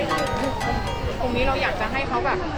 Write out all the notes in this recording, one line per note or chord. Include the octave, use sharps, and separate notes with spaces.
B3 D#4 G4 C#6
B5
A#5
A#5
B3 G4 G#5
A#4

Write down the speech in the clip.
ตรงนี้เราอยากจะให้เขาแบบ